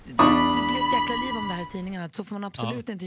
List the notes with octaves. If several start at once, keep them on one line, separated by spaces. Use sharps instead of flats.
E2 D4 B5 C#6 D#6